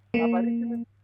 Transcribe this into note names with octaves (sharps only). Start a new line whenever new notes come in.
A#3